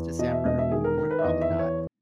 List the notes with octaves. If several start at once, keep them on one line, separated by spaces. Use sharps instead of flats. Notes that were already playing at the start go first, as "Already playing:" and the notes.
Already playing: E2
B2 D#5
E5
E1 D#5
E5
D#3 G#4
A#4
D#3 A#4
B4
E5
E2 D#5
E5
E2
C#5